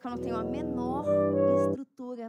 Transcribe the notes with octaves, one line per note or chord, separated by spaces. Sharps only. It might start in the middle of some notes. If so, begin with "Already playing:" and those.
E2 B2 F#3
G2 E3 D5
C#5